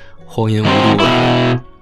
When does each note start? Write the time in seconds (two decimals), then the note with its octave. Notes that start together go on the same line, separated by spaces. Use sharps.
0.65 D#3 F#3 C4 C5
1.00 B2 E4